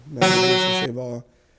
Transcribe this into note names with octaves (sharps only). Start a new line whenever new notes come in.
F#3